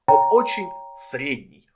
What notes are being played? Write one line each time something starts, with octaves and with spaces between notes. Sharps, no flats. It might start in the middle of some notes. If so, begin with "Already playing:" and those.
C#5 G5 A#5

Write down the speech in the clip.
Он очень средний.